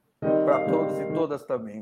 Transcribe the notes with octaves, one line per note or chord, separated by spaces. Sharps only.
D#3 G3 C4 D#4 D#5
F5
D#3 G3 C4 D#4
D#3